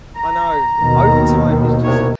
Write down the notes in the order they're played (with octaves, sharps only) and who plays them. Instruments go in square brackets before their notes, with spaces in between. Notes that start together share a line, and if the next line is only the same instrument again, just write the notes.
[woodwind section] A#5
[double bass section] D#2 B2 D#3
[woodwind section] C2 C3 C#5